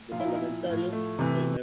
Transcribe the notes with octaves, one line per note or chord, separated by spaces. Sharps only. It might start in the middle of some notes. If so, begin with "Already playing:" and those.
A#2 F3 F4
E4
D#4
E4
A2 F3
A3
C3 E3